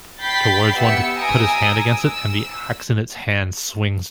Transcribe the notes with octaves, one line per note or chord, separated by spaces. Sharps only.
G5 B5 G6 A6 B6 C7
B3 G4 E5 E6 C#7
G#5 A#5 D#6 E6 D7
E6